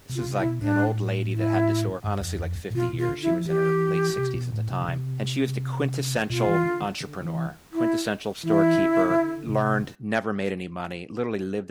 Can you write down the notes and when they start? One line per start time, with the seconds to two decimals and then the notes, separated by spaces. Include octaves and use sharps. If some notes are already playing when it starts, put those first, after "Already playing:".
0.09 C3
0.15 F4
0.26 C3
0.39 E4
0.44 B2
0.61 A2 D4
1.34 E4
2.04 G2
2.22 F2
2.39 F2
2.70 A2
2.75 B2 F4
2.93 B2
2.99 F4
3.11 D3
3.22 E4
3.29 F3
3.46 E3 G4
4.18 C3
4.35 B2
4.52 A2
4.70 C3
4.81 D3
4.88 C3
6.30 B2 F4
6.47 E3
6.65 D3
7.01 D3
7.25 E3
7.72 E4
8.43 E3 E4
8.78 D3
9.14 D3
9.49 C3